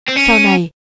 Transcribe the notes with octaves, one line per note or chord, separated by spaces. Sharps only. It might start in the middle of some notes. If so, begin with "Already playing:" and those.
C4
C#4